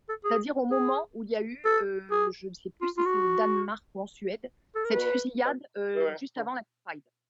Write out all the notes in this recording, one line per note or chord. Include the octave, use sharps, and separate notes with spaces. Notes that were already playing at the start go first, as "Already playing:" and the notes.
A4
G#4
G#4
A4
G#4
F4
F4
F#4
A4
A#4
B4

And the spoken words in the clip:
C'est-à-dire au moment où il y a eu, je ne sais plus si c'est au Danemark ou en Suède, cette Oh, fusillade ouais, juste avant la Pride.